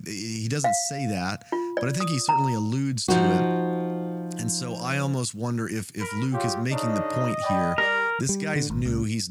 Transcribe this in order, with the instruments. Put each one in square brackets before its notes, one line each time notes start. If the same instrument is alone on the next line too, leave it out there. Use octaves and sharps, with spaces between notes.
[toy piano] F5
F4
D5
D#6
A#5
[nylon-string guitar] F3 D#4 F#4
[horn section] A#4 B5
[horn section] C#3 F#3 F4 [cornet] G4
[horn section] C#3 D4 D#4 [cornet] D#5
[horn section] B4 D5 G5
[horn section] G3 [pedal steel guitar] A#4
[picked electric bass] G3
D3
G#1
C#2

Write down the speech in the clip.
he doesn't say that, but I think he certainly alludes to it. And so I almost wonder if if Luke is making the point here. This guy's new. He's